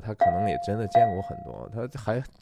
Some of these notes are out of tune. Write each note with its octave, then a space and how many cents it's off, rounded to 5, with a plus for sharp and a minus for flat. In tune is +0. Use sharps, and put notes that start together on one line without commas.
F5 -5
F5 -10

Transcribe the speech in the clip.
他可能也真的见过很多，他还